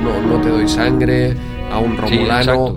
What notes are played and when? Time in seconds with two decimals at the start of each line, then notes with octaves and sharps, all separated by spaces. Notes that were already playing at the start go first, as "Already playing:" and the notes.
Already playing: A#3 D#4 G#4
0.24 D#3 F#3
1.27 B3 F#4 B4